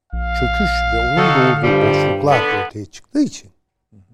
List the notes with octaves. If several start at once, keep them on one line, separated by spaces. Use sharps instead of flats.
A#1 F5
D3 D#4 F#4 A4
G2 F3 G3
D3 B3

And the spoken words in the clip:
çöküş ve onun doğurduğu boşluklar ortaya çıktığı için